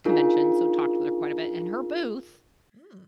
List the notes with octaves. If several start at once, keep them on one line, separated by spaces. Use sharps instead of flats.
D4 D#4 F4 G#4 A#4